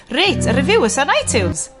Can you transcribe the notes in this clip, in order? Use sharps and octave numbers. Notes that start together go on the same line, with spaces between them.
E2 B2 F#3 D5
D#5
F#2 D3 F3 D#5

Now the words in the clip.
reit, y review ys on iTunes.